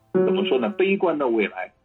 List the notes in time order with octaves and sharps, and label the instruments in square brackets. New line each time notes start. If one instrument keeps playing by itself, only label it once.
[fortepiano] F#3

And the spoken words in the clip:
怎么说呢悲观的未来。